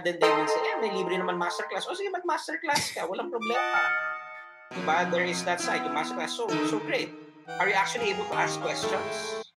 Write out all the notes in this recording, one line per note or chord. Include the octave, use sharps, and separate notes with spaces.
A4 D#5 G5 A#5 C6
F4
D6
D#5 F#5 A5
F6 A6 C#7
F2 B2
B3 E4
D3 D#4 A4
E3 F#5 G5
G#4 A#4 F5 A#5
D#3 G4 D#5
C#4 C#5 F5
G#3 A3 E4 A4 E5 G5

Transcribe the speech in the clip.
then they will say, eh, may libre naman masterclass. O sige, mag-masterclass ka, walang problema. Diba? There is that side, yung masterclass. So, so great. Are you actually able to ask questions?